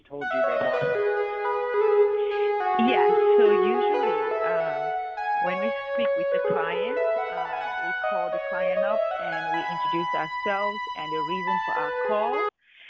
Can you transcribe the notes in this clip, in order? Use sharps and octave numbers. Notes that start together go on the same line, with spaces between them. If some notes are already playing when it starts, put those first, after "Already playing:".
F#5
E5
C#5
D#5
B4
G#4
G#4
B4
G#4
A4
G#4
G#4
F#4
G#4
A4
G#4
F#4
G#4
B4
A4
E5
F#5
G#5
C#5
B4
G#4
A4
B4
E5
F#5
B5
A5
G#5
F#5
D#5
C#5
D#5
C#5
D#5
E5
F#5
G#5
B5
A5
B4
G#4
G#4